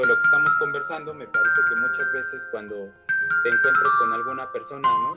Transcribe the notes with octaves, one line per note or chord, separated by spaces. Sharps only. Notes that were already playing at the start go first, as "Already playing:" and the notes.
F6
F6
E6
F6
G6
F6
G6
F6
G6
G6
F6
G6
F6
E6
D6
C6